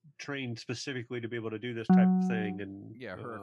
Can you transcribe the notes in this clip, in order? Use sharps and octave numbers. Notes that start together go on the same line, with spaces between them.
F#3